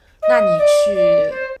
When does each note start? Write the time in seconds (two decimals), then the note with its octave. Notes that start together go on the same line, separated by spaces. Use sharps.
0.22 D#5
0.58 D5
0.94 D5
1.30 C5